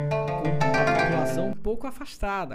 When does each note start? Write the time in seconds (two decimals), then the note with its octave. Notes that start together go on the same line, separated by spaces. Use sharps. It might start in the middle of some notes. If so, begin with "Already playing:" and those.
Already playing: D3
0.11 A3
0.28 F3
0.45 D3
0.60 C3 A4
0.74 A3 G4
0.87 F4
0.95 E3 G4
1.12 C3
1.29 C3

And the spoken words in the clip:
com a população um pouco afastada.